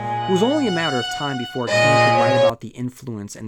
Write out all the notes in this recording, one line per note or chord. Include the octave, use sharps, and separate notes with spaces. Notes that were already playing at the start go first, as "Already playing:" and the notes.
Already playing: A#2 G#3
F#5
A#2 G#3 D#5
C#5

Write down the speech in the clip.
It was only a matter of time before King could write about the influence and